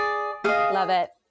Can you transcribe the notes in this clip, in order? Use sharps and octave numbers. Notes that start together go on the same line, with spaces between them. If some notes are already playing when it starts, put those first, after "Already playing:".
Already playing: G#4 D5
G#4 D#5 F5